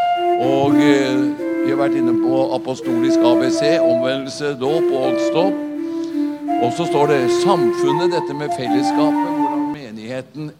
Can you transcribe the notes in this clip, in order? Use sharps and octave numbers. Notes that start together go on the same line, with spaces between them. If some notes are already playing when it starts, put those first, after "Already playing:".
Already playing: F5
F4
E4
D4
D4
E4 F4 C5
A#4
E4 C5
E5
D5
E5
F4
E4 D5
D4
E4
D4
E4 F5
F4
A#5
A5
A5
F5
D4 G5
G5
A5
A#5
A5